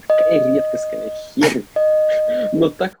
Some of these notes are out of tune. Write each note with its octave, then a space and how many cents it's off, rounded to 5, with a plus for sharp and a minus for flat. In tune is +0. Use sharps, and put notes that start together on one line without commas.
D#5 -5
D#5 -15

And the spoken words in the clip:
такая редкостная херня Но так